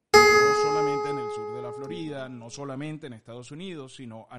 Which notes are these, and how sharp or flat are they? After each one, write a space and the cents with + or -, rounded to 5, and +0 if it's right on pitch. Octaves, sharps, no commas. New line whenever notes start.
G#4 +20